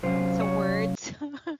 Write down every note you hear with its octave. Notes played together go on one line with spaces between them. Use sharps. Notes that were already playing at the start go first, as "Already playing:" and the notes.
C3 F#3 C#4 F4 C5
C#5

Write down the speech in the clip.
sa words